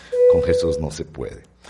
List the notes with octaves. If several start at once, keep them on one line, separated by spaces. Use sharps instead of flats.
B4